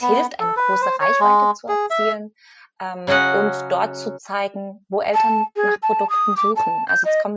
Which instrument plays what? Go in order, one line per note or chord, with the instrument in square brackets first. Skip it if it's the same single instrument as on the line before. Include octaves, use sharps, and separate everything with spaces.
[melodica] B3
A4
B4
C5
C#5
G#3
G#4
E5
[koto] C#3 F#3 C#4 D#5 F#5
[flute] A5
G#4
A5
D#6
D6
A5
G6
D#5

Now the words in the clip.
hilft, eine große Reichweite zu erzielen ähm, und dort zu zeigen, wo Eltern nach Produkten suchen. Also jetzt kommen